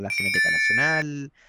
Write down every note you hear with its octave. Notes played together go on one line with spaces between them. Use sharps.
D7
C#7
D7
A6